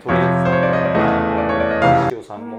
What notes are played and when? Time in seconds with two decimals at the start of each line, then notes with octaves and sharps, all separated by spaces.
0.08 F2 C3 F3 C#5
0.45 C5
0.52 C#5
0.63 D5
0.73 D#5
0.85 D5
0.95 E2 C#3 E3 A3 D#5
1.38 D5
1.49 C#5
1.60 D5
1.71 D#5
1.82 F1 F2 C#3 E3 F5